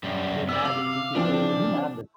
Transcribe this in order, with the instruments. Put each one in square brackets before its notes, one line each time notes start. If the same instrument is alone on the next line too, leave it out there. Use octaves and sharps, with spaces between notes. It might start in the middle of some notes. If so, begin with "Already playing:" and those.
[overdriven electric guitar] F#2 G3
[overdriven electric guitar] B3 D5 [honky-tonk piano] E6
[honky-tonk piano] C3 D6 F#7 [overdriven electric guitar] F5
[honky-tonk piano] E3 F3 C4 [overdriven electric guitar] D4